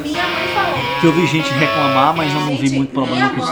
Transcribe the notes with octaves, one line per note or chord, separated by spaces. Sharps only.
F3 D#4
C#3
C#4
C#5 E5
F#3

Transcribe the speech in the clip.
minha mãe falou. que eu vi gente reclamar, mas eu não Gente, vi muito problema minha com isso